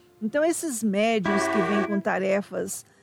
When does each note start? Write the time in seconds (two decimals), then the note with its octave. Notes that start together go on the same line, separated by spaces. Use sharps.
1.26 F#2 E4 F#4 G4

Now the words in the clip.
Então, esses médiums que vêm com tarefas